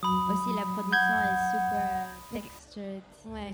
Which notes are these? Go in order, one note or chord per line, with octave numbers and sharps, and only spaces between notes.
F#3 B5 D#6
F#5 G6 G#6